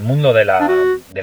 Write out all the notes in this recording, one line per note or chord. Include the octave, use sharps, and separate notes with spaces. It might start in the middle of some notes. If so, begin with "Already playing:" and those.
F#5
D4
F#4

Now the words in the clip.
mundo de la, de